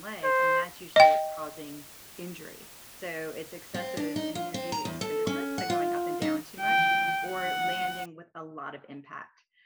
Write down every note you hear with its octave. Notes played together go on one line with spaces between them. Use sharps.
C5
D#5 G5
C4
D4
D#4
F4
C4
A#5
E2
A4
C#4
F#5
F4
D#4
G5
F#5